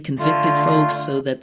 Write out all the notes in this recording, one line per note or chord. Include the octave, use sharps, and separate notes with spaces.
D3 A3 F4